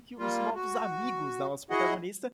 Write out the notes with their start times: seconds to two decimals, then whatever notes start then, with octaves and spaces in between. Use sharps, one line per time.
0.19 G3 A#3 F4
0.55 F#4
1.70 E4 F#4 G#4 D#5 F#5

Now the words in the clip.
que os novos amigos da nossa protagonista.